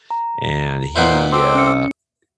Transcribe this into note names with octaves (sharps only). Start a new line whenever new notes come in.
A#5
A#2 B3 D#4 E4 C5 C6
C4 A4 C6 D6
C#4 C#7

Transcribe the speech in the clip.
And he, uh,